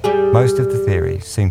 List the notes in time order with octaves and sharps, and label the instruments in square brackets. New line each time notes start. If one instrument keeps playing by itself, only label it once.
[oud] G3 G4 G#4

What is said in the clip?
most of the theories seem